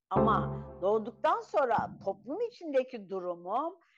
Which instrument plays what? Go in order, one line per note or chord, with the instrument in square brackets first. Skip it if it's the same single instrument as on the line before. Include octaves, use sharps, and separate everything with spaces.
[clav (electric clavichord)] C#2 A3 G4 A4 C5 G5